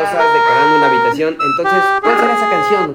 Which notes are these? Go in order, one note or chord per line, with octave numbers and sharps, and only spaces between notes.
A#4
E6
G4
G#4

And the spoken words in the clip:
rosas decorando una habitación. Entonces, ¿cuál será esa canción?